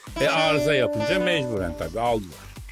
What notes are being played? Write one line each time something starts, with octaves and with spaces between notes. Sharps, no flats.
E4
C#4
D4
D4
B3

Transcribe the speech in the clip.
E arıza yapınca mecburen tabii aldılar.